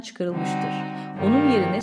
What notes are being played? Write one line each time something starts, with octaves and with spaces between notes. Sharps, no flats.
D3 G3 C4 D#4 F#4
G2 D#3 G3 A#3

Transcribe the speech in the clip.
çıkarılmıştır. Onun yerine